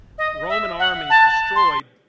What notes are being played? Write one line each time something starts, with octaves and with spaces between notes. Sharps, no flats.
D#5
E5
F#5
A5
C6